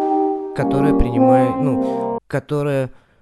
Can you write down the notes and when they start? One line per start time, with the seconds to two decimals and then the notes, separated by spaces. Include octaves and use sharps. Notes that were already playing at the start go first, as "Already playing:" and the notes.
Already playing: D#4 G4
0.58 A#2 G3 A#3 C#4
1.16 C4
1.73 C3 G3 A#3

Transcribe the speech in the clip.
которое принимает, ну, которое,